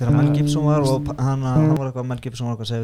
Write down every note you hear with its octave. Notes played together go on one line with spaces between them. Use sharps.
D3
D#3